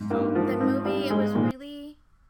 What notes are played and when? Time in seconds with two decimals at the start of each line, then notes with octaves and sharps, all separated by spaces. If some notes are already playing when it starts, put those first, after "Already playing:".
Already playing: G#2
0.10 G2 A#3
0.35 G#2 F3
0.60 G#2 C4
0.85 G2 G3
1.10 G#2 G#3
1.35 A#2 D#3